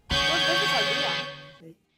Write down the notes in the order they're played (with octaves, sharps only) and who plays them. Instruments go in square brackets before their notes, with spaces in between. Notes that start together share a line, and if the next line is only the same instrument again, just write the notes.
[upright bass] D3 [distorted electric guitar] B3 G#4 [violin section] C#5 G6